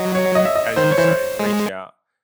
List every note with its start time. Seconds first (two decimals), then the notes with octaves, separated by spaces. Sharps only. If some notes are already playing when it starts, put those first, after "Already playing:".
Already playing: F#3 D#5
0.15 C#5
0.35 D#5
0.45 E5
0.55 D#5
0.76 D#3 C5
0.91 C#5
0.98 E3 C5
1.39 G#3